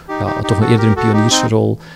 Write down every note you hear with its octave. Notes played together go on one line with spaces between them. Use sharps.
D#4 G4
D#4 G4
D#4 G4
F#4 A4
G4 A#4
F#4 A4
D#4 G4
C4 D#4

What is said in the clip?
ja, toch eerder een pioniersrol